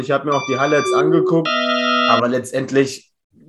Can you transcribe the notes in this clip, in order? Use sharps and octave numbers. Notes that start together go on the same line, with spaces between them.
D6
F#4
B3 D#5 E5 F6